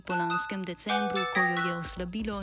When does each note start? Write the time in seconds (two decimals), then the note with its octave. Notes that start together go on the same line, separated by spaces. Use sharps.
0.10 A5 F#6
0.30 D#6 F#6 E7
0.89 B4 F#5 G#5 D6 F#6 G6
1.15 D6 E6 A6 C#7 E7
1.35 G5 D#6 G#6 A#6 B6
1.57 C#6 E6 F#6 B6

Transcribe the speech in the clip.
po lanskem decembru, ko jo je oslabilo